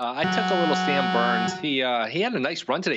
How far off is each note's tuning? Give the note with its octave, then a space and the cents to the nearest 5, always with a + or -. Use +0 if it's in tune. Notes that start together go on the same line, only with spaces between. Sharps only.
F#3 +0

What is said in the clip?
Uh, I took a little Sam Burns. He uh, he had a nice run today.